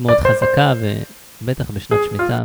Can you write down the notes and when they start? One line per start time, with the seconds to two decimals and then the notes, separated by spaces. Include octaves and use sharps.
0.09 D5
0.25 C5
0.42 C5
1.91 G#4
2.19 F4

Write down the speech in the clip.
מאוד חזקה, ובטח בשנת שמיטה